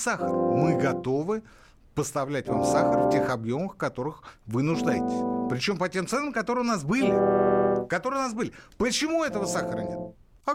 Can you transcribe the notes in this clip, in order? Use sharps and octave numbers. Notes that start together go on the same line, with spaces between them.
G2 F3 C4 F4
D2 C3 G3 D4 F4
A2 G3 B3
E2 B2 G3
B1 A2 F3